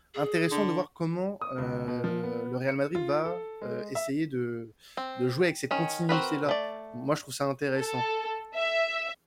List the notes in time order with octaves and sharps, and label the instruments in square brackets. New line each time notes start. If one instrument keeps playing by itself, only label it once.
[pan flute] G#4
[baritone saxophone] D3
[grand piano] D#6
C#2
B2
F3
B3
C#7
F4
A4
G#3
E5
[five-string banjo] C4
D#3 C#4
C4 F#4 A#4 B4
A3 D5
[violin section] A4
E5